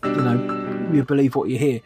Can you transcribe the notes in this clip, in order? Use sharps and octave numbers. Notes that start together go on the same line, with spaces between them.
B2 G3 D4 E6
E6
E6
B2 G3 D4